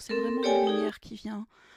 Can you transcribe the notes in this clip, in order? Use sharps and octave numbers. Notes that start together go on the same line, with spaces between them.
C4 A4 A#4
G4 A4 C#5 D5 G5 G#5
D#4 G#4